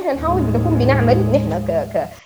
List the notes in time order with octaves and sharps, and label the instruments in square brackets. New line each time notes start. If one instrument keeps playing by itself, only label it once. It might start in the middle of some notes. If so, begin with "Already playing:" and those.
[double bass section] D#2 A2 G#3